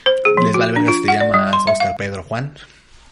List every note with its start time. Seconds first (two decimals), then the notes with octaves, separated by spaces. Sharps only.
0.06 C5
0.25 G#4
0.37 F3
0.54 F#4
0.76 D4
0.88 F4
1.08 F#5
1.20 D5
1.34 G3
1.53 C6
1.67 E5
1.80 F5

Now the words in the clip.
Les vale verga si te llamas Oscar Pedro Juan.